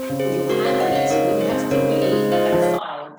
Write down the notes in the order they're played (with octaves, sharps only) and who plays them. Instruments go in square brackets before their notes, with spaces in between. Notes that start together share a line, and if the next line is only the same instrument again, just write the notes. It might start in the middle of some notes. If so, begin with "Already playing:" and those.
Already playing: [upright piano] C4
C#3
[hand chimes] G#4 C5
[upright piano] D#4
[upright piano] G#3 [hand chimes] F#4 A#4
[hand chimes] C#5 F5
[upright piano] C4
[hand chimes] D#5 F#5
[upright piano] C#3 [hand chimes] C#5 F5
[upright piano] D#4 [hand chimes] A#4 C#5
[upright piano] G#3
[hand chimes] G#4 C5
[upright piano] C4
[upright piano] C#3 [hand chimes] A#4 C#5
[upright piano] D#4
[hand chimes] C5 D#5
[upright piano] G#3
[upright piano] F4 [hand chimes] C5 D#5
[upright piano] F3
[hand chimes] C#5 F5